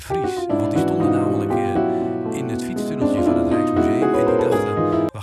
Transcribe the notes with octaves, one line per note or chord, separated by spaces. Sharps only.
G4
F#4
F4
G#2 D4 E4
E3 E4 F#4
G#2 D#4 F4
G3
B2 F4 G4
F#3 E4 F#4
B2
A3
B2
G#3
G#3 C4 D4
F4
B2 D4 E4
B2 D#4 F4
G#3 E4 F#4
G#3 F#4 G#4
B4 C#5
B2 A#4 C5
A4 B4
G#2 G#4 A#4
E3 D#4 F4
E4